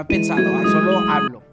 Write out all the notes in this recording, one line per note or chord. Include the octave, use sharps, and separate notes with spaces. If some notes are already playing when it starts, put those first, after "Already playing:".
E3 G#3 D#7
F#3 A3 G#6
E3 G#3 D#6
F#7